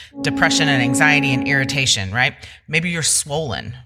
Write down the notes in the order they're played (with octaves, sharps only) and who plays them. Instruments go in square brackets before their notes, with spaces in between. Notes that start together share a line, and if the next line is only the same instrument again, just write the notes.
[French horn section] C3 A3 B3 C#4